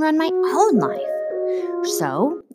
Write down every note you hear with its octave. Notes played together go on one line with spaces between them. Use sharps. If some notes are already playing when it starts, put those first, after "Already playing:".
F#4
G#4
F5
D#5
C#5
D#5
F#4
F4
G#4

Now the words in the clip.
run my own life? So